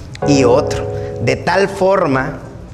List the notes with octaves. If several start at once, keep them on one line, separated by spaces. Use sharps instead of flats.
D2 G#2 G#4 B4 C#5 F#5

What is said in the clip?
y otro, de tal forma